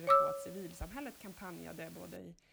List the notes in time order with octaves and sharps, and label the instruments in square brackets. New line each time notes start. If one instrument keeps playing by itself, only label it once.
[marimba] C#5 D6 E6